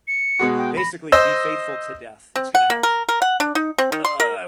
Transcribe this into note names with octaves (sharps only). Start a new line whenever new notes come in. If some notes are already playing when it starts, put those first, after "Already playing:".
C#7
B2 G#3 F#4
G5
B5 A#6
C5 D#5 E6
C4
F#5
A#3
A#4
A#4
F#5
D4
D#4
C4
D#3
C6
A#4